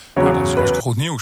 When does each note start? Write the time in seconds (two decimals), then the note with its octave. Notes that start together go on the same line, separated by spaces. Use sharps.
0.16 E2 C#3 F#3 C#5
0.57 B4